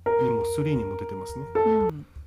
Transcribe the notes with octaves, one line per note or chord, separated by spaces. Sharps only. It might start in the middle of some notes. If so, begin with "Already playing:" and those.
A#4
A4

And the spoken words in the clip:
にも3にも出てますねうん。